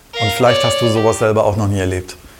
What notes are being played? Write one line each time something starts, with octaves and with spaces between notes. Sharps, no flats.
A#4 F5
C#5 D5
G4